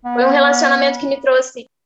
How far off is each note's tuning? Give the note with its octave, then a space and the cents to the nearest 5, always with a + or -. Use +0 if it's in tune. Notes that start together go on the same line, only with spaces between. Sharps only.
B3 -30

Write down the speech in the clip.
Foi um relacionamento que me trouxe